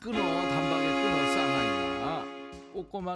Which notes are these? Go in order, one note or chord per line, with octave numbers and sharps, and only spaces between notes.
C#4 F4 G#4